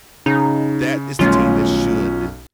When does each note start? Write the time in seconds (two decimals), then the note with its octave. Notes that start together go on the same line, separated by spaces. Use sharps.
0.26 C#3 D#4
1.19 B1 D#3 G3 A3 C#4 F4